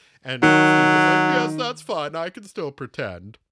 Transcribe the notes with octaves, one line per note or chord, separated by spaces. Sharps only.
D#3 F#3